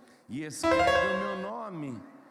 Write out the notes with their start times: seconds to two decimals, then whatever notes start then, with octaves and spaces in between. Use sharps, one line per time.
0.63 E4
0.71 C5
0.79 F5
0.87 C#5
0.95 C5